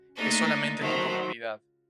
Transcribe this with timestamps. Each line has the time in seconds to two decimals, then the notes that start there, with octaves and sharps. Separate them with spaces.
0.16 A3 A#3 D4 D#4 D#5
0.79 D#3 F#3 A3 C5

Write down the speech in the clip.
que solamente tu comodidad